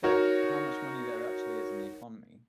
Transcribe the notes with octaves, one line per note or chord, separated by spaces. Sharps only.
D#4 F#4 A#4 C#5